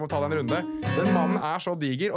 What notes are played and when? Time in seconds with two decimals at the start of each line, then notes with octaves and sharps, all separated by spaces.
0.10 G2
0.48 D#4
0.82 C#3 F3 B3
1.05 F#3 A3 B3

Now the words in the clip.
om å ta deg en runde. Den mannen er så diger.